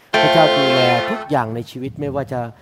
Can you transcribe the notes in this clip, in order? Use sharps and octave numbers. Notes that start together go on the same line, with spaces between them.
A3 F4 C5 G5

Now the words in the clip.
พระเจ้าดูแลทุกอย่างในชีวิตไม่ว่าจะ